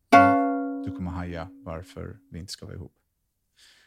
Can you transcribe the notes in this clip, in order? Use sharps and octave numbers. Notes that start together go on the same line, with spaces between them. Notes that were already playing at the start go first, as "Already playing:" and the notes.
C#4 B4 F5 A5